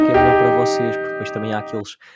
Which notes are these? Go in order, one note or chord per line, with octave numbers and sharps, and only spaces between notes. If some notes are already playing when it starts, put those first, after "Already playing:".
Already playing: D#4
G4